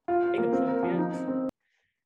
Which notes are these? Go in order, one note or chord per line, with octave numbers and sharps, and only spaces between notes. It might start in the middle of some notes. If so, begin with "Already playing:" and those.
F4
F5
A#3
C4
A#4
F3
D#4
C4
C4